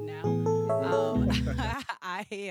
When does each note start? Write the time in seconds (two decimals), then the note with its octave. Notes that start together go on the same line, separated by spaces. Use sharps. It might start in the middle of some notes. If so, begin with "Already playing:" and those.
Already playing: A2 G#4
0.24 A2 E3 B3 G#4
0.46 A4
0.69 C#5 E5
0.92 A4 C#5
1.14 C#2 B2 G#3 B3